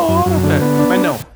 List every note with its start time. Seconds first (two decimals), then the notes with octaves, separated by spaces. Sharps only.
0.09 F#2
0.26 F#2
0.44 D3
0.61 B3
0.79 D4
0.97 D4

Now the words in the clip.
hora, velho. Mas não,